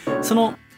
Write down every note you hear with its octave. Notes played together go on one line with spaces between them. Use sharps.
C#2 B2 A3 D4 C#5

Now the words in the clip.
その